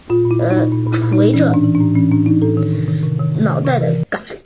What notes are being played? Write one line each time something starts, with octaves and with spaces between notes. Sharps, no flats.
A#2 F4
A#2
E4
A#2
D#4
A#2
A#2
A#2
E4
A#2
D#4
A#2
E3 C#4
A2
D4
E3
D4
A2
E3 C#4
A2 D4
E3 D#4
A2 A4
D#3
C3
D#3
C3
D#3
C3
D#3
C3
E3 A#4